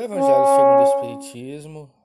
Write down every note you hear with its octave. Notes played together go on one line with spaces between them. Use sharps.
C#4